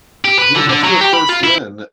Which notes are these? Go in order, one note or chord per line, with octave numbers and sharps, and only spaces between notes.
G4
B4
D3
D3
F#3
G4
B5
F4
E4